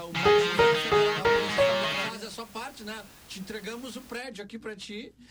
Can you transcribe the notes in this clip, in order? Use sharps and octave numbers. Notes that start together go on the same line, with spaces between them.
C#3
D#3 G#4
F3
D#3 A#4
D#3
D#3 G#4
G#2 A#4
G#2
A#2 C#5
D#3
C#3